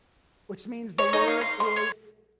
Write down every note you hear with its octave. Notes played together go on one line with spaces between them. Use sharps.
C#5
D#4
F5
C6
C6
C#5